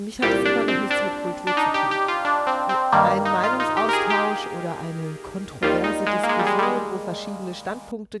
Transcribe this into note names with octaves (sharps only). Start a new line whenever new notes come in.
C2 A#2 G3 G4
D4
C4
D4
D4
D#4
G4
G4
F4
D4
C4
C4
G2 D#3 G3 A#3
D#4
F4
D#4
G4
A#4
G#4
G4
D#2 D#3 G3 F4
D#4
G#3
A#3
G#3
G3
G#3
G3
G#3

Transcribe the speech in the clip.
mich hat das immer noch nichts mit Kultur zu tun. Ein Meinungsaustausch oder eine kontroverse Diskussion, wo verschiedene Standpunkte